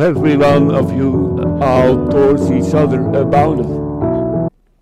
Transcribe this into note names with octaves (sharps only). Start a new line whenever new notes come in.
A1 F#4
A2 E3
F#1
E2 B2
E1 D4
D2 D3 B3
F#1 D4
F#2 E3
A1
A2 E3
D2
D3
B1 E4
E3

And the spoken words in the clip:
every one of you all towards each other aboundeth.